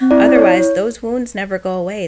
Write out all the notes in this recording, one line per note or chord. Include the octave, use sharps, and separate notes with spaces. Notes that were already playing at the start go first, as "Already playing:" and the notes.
Already playing: C4
E4 D5
E4
C#5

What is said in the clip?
otherwise, those wounds never go away.